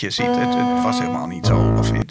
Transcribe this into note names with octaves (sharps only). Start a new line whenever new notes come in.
B3
A1